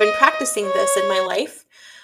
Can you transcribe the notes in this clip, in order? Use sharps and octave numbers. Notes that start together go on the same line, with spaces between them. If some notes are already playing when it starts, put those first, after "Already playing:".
Already playing: D#5
C#5